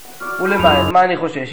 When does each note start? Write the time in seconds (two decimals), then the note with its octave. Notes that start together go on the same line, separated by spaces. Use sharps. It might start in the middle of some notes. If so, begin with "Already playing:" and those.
0.05 F#5
0.20 F#4 D5 F6
0.45 F4 A4 B4 G6
0.59 F#2 G#3 E4 F7